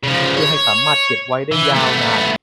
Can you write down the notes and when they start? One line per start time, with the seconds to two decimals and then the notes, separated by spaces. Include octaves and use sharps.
0.03 C#3 F3
0.36 C#5
1.52 E3
1.75 A3 B3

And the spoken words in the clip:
เพื่อให้สามารถเก็บไว้ได้ยาวนาน